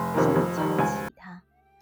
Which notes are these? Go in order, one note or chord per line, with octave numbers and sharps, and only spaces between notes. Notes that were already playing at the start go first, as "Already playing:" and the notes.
Already playing: F1 C6
F2 C3 D#3 A#3
F2
D#3 G3
C#2 G#5